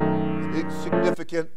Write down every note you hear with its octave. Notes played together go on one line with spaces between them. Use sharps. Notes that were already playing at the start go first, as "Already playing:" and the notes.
Already playing: F#2 D#3 F#3 A3
F3 A3 C#4